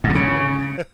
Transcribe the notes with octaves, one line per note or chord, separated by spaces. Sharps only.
G#2
C3
C#3